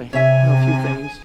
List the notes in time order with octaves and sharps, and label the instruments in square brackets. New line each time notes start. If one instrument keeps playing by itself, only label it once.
[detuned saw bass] C3 [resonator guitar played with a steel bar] C#5 E5 [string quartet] G#5